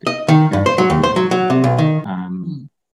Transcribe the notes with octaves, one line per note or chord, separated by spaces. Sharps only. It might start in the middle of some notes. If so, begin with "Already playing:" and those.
D#5
D#3
G2
C5
F#3
D#2
C5
F#3
F#3
C3
B1
D#3